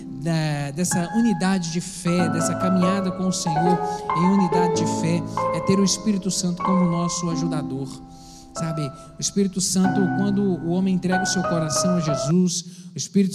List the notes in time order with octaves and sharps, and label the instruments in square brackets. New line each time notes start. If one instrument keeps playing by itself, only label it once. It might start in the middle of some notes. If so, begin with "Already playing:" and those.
Already playing: [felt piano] E3 C4
G#5 G#6
E6
A2 G#3 C4 F#5 F#6
E5 E6
E5 E6
C#5 C#6
G#5
F#5
G#4 G#5
C6
A5
G#5
A4 A5
A2 G#3 C#4
C5 C6
C#6
C5 C6
E3 C4
E5 E6
C3 E3 C4 F#5 F#6
F#5 F#6
D#5 D#6
D#5 D#6
E5 E6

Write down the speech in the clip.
da, dessa unidade de fé, dessa caminhada com o Senhor em unidade de fé, é ter o Espírito Santo como nosso ajudador. Sabe, o Espírito Santo, quando o homem entrega o seu coração a Jesus, o Espírito